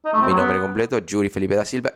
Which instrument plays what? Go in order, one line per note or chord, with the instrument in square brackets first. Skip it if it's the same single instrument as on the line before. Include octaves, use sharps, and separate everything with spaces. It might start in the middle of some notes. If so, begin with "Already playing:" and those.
[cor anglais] D#4
A3
C4
F#3
B3